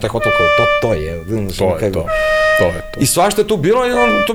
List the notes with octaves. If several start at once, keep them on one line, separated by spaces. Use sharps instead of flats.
D5
D#5
D5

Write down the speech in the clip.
taj hotel, kao, to, to je, znaš, to je to, to je to. I svašta je tu bilo i on, to